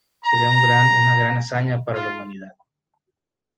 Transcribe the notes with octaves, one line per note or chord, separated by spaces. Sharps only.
A#5
F4